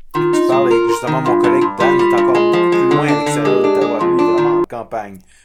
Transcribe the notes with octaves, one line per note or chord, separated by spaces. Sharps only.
D#3 F4
D#4
G#3
A#4
A#4
D#3
G2 F4
G2
G2
G3 F4
G3
G2
G#3
F3
G#3
D3
D4
D3
G#3 G4
D4
G#3
F2 F4
D4
D#3